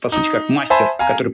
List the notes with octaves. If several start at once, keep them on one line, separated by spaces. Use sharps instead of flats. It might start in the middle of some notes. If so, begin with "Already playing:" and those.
D#4 D#6
C5 E5 G#5 A5 B5 C6
F5 G#5 A#5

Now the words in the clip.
по сути, как мастер, который